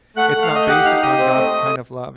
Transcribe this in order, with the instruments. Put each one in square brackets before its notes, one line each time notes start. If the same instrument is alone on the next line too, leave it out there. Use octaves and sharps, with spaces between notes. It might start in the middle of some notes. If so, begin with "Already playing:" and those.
[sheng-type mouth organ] A3 F#5 F#6
A3 F#5 F#6
F5 F6
A3 D#5 D#6
G6
G4 F#5 F#6
D#4 F5 F6
G4 D#5 D#6
C4
A3
A3